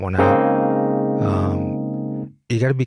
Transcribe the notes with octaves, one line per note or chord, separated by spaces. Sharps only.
C#3 G#3 A#3 C4 D#4